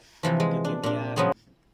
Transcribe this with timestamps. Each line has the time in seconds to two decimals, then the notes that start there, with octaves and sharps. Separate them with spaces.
0.23 C3 E3 F3
0.40 G#3
0.65 D4
0.83 A#2 D4
1.16 C#3 F3 F#3 B3 C4 G#4